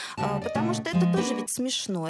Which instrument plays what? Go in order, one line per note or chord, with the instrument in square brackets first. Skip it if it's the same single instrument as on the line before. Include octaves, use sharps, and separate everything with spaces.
[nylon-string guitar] D2 C#3 G3 F#4 A5
D5 D#5
A#2 C#3 A3 D#4 F#4
F3 G#3
A#3 D4 F#4 G#4 B4